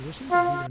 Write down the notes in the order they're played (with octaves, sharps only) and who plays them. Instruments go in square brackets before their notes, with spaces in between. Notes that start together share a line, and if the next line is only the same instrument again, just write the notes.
[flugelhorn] F4